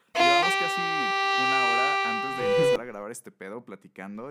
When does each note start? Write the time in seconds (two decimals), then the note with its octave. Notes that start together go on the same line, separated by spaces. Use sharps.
0.16 F4
0.49 G4
2.41 B4